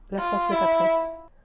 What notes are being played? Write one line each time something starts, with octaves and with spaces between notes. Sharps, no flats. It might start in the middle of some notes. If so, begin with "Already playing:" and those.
F4
E4